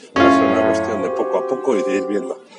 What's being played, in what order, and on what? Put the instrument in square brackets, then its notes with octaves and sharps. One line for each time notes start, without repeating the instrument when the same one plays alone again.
[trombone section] F#2 A2 [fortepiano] C#4 F4
[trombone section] F#4 G4 C5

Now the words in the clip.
Va a ser una cuestión de poco a poco y de ir viendo.